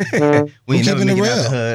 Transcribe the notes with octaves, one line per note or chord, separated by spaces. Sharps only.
D3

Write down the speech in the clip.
we We ain't keeping it making out the real.